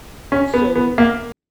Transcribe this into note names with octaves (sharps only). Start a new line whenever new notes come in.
C#4
B3
B3
A#3